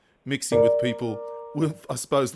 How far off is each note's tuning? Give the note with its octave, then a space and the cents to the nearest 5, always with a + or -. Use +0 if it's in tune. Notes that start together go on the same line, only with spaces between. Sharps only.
A#4 +0 D5 +0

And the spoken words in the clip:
mixing with people with, I suppose,